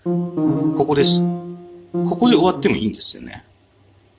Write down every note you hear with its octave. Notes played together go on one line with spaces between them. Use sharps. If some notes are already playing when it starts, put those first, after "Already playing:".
F3
D#3
C#3
D#3
F3
F3
D#3
C#3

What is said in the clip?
ここです。ここで終わってもいいんですよね。